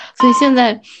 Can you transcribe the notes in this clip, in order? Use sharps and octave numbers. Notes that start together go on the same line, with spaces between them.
C6